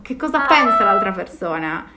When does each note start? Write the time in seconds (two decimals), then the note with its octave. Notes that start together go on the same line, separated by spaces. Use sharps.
0.38 C#4
0.47 C4
0.56 D5
0.65 E5